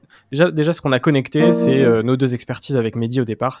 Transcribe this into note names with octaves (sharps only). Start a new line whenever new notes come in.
F3 A#3 E4 A#4 D5